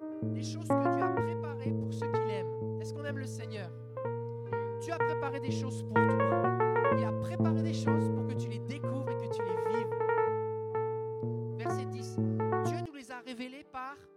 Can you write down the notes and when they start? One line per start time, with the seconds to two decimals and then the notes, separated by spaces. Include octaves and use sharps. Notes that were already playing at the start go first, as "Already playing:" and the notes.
Already playing: D#4
0.22 A2
0.70 A#2 C#4
0.85 F4
1.02 F#4
1.17 A2 A#4
1.66 A2
2.02 A#4
2.13 A#2 A4
2.61 A2
3.09 A2
3.57 A#2
3.97 C5
4.04 A#2 A#4
4.52 A2 A#4
5.00 A#2 A#4
5.48 A2
5.96 A2 A#4
6.09 C5
6.20 C#5
6.32 F4
6.44 A#2 F#4
6.60 A4
6.76 A#4
6.85 C#5
6.92 A2 C5
7.40 A2
7.87 A2 A#4
8.36 A#2
8.83 A#2 C5
9.07 A#4
9.31 A2 A4
9.40 A#4
9.49 A4
9.57 A#4
9.66 A4
9.74 A#4
9.79 A#2 A4
9.92 A#4
10.00 A4
10.09 A#4
10.18 A4
10.27 A2
10.75 A#2 A4
11.23 A#2
11.65 F4
11.70 A2 F#4
12.18 A2
12.40 A4
12.52 F#4
12.65 A#2 F4